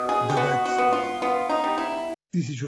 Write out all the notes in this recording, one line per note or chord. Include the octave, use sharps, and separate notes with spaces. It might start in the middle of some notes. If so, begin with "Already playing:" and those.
Already playing: B2
G#4
G4
B3 F#4
F#4
B3
F4
B3 F4
D#4
G3
E4